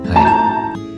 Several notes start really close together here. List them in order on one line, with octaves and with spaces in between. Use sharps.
A5 A#5 G6